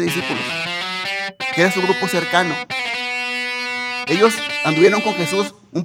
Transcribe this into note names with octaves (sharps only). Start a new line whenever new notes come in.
C#3
C3
B2
E3
F3
F#3
G3
C4
C4
B3
C4
B3
A#3
B3
B3
C4
D4
D4
D4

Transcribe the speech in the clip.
discípulos, que era su grupo cercano. Ellos anduvieron con Jesús un